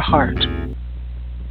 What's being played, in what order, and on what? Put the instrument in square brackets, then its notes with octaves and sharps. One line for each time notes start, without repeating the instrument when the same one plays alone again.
[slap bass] F#2 [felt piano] B2 A3 C4 F#4
[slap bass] E2